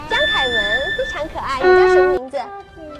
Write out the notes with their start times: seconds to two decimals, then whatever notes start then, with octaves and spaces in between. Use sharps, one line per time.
0.11 A6
1.61 F#4